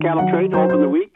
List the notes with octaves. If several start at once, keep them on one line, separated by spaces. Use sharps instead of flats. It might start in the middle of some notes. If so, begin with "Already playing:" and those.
Already playing: D#3
F#3 F#5
F#3 C5
C5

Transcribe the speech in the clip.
cattle trade to open the week,